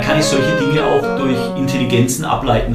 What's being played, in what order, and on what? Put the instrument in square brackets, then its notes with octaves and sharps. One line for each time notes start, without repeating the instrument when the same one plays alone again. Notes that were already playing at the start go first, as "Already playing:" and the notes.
Already playing: [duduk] G#3
[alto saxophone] D#4
C#5
C5
A#4
A#4
G#4
[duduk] F#3 [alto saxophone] A#3
[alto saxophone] C4
A#3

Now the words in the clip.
kann ich solche Dinge auch durch Intelligenzen ableiten